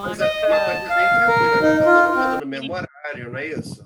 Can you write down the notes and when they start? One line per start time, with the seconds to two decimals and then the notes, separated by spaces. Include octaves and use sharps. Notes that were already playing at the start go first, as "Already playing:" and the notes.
0.20 D#5
0.52 A5
0.90 F5
1.28 A#4
1.61 D#4
1.86 F4
2.16 C4